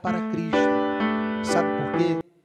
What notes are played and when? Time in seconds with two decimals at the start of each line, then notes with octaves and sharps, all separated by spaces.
0.07 A3
0.53 D4 G4 B4
1.00 A3
1.47 D4 G4 B4
1.94 E3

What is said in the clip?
para Cristo. Sabe por quê?